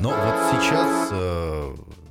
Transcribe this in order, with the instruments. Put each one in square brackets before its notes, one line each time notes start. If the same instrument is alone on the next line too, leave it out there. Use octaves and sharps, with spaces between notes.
[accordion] E3 F3 C#4 E4 G#4 A4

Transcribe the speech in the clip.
Но вот сейчас, э,